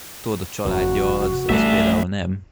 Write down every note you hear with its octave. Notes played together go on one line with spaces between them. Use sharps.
F1 E2 C#3 F#4
A1 G3 A3 D4 E5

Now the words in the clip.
Tudod, a családja az, az például nem.